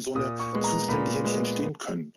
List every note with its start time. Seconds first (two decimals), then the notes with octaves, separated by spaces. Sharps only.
0.15 A#2 D#6
0.40 C#6
0.52 G#3 B3
0.64 A#5
0.88 A#2 B5
1.24 G#3 B3